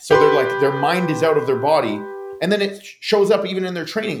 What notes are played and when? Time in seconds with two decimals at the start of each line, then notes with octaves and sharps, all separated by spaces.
0.11 G4 B4 C6